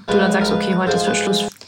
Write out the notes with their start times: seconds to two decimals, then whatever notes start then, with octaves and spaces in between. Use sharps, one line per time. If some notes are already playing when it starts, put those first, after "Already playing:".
0.08 G#2 F3 G#3 B4
0.41 A#4
0.48 B4
0.86 G#2 F3 G#3 C5
1.07 B4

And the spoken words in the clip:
du dann sagst, okay, heute ist für Schluss.